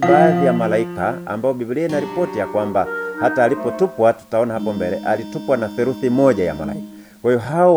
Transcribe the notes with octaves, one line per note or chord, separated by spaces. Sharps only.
F3 F5
F#3 D4 F#4 G4
A#4
D#4
C5
A3
G#3 D#4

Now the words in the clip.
baadhi ya malaika ambao biblia inaripoti ya kwamba hata alipotupwa tutaona hapo mbele alitupwa na theruthi moja ya malaika. Kwa hiyo hao